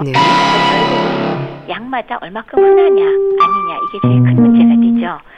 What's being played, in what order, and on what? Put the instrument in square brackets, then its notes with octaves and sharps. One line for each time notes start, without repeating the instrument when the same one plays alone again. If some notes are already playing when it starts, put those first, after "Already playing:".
[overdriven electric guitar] C#3 F3 [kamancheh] B5
[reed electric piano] G4
D6
B2
A#3